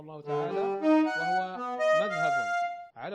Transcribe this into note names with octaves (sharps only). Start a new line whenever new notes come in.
D3
G3
D#4
F#5
B3
D#5
F5